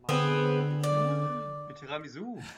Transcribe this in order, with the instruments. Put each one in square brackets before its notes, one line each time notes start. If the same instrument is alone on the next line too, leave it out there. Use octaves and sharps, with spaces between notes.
[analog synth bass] D3 [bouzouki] B3 C4 G#4
[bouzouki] D5